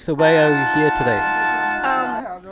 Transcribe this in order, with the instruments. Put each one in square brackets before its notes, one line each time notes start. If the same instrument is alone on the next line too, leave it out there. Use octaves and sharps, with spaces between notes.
[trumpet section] D#4 F4 F#5 A5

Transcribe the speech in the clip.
So why are you here today? Um,